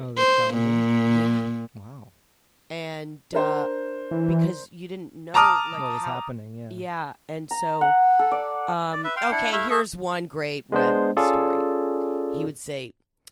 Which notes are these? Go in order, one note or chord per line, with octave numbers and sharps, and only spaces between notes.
C5
A#2
D4 A#4 C5
E3
A5 A#5 D6 D#6 F6
A#5
F#5
A4
D5
D5
B4 E5
F5 G5 C6
D4 E4 F#5
A3 E4 E5 F5
A3 G#4 A4 E5
G#3 B3 D4 C5
C#4 F4 G#4 A4 D5